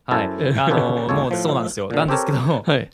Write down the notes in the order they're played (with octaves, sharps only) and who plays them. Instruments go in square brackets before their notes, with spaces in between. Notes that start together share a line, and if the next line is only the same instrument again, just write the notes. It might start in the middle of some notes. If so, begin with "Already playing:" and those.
[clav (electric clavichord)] F#2 E4 A4 C5 G#5 A5
C#4 F4 G4 A4 B4 C#5
G#1 D#2 G#3 F4 A4 C#5
A2 F3
A#2 D3
C4 G4 A4 A#4 C#5